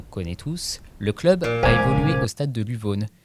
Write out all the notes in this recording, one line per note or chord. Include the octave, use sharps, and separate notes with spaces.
A#2
E3 G#3 C5 G#5 D6
C#3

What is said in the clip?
connaît tous, le club a évolué au stade de Luvone.